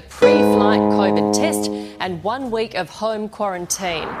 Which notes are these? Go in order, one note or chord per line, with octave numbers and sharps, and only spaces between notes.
G#2 B4